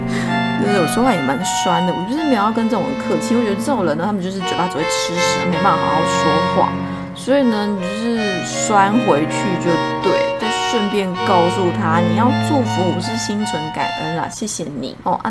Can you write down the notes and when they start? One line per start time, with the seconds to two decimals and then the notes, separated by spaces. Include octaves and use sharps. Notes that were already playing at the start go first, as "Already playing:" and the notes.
Already playing: C3 F#3 A#3
0.28 F5 A5
0.66 D#5 F#5
1.04 F5 A5
1.41 F#5 A#5
2.16 A#2 A3 F5 A5
2.54 A4 C5
4.41 F#4 A#4
4.79 A4 C5
5.16 F#2 C#3 F3 A4 C5
5.54 A#4 C#5
7.40 A#4 C#5
7.78 C5 D#5
8.15 C3 D#3 A#3 D#5 F#5
8.53 C#5 F5
8.91 C5 D#5
9.28 A#4 C#5
9.66 A#4 C#5
10.03 A#4 C#5
10.41 F#4 A#4
11.15 A2 A3 F#4 A#4
11.91 A4 C5
12.28 F5 A5
12.66 F#5 A#5
13.03 F5 A5
13.40 F#5 A#5
13.78 F5 A5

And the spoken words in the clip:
就是我说话也蛮酸的，我就是没有要跟这种人客气。我觉得这种人呢，他们就是嘴巴只会吃屎，没办法好好说话。所以呢，你就是拴回去就对了，再顺便告诉他，你要祝福我是心存感恩啦，谢谢你哦啊。